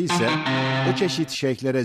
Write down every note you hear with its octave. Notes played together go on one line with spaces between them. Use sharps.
F3
D#3
C3